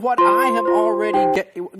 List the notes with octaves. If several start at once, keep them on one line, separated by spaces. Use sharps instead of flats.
F4 C5 C6
F4 C5
D#4 G4 C5 G5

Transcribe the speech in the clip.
what I have already get,